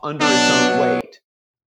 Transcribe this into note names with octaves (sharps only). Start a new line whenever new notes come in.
B2 F#3 B3 D4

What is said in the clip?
under its own weight.